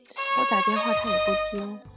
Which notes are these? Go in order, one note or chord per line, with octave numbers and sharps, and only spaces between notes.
C#5
D#5
D#5